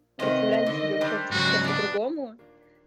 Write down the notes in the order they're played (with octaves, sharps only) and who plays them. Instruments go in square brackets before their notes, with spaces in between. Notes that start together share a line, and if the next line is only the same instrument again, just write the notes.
[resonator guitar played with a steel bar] C3 D#3 B3 [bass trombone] C4 [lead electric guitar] D#5
[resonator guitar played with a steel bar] D3 [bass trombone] D#3
[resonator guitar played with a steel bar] G3 G4 C5 [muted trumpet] D4
[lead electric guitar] G#2 C#3 [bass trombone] F#3 [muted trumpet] F#4
[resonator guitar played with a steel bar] B3 D5 [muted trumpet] D4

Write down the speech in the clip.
представляли себе учебу совсем по-другому.